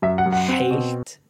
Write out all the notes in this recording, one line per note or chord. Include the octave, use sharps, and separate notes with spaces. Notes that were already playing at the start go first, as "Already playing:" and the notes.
F#2 E5
F#5
F#2
F#5
C4
B2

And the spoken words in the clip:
helt